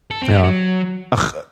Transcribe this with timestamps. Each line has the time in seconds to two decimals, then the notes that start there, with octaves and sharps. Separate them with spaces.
0.11 A4
0.22 C4
0.33 G3
0.44 F#3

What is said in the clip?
Ja, Ach,